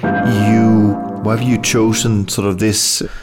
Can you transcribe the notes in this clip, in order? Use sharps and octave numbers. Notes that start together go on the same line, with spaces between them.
A1 G2 F5 G6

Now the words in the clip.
you why have you chosen sort of this